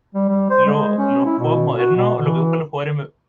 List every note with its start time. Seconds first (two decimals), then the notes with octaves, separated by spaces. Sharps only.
0.14 G3
0.29 G3
0.50 C5
0.65 G#3
0.98 C#4
1.25 E4
1.39 B2
1.74 F#4
1.96 B2
2.19 E3